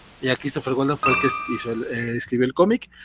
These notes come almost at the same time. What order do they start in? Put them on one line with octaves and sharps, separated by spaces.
D#6 E7 D7 D6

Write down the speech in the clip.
Y aquí Christopher Golden fue el que hizo el, eh, escribió el cómic.